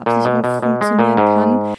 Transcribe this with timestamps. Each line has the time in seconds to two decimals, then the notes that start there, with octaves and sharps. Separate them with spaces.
0.06 A#2
0.25 B2
0.44 B2
0.62 B2
0.81 G#3
0.99 A#2
1.17 G#2